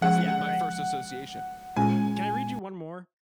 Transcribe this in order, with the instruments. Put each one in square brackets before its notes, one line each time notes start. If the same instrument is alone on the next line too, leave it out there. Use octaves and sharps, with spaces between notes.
[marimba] F3 G#3 C#4 G#4 [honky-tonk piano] F#5
[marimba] A#2 G#3 C#4 F4 G#4 [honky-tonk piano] G#5